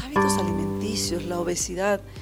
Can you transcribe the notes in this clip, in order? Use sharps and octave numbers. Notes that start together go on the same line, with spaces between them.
G2 D5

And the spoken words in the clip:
hábitos alimenticios, la obesidad,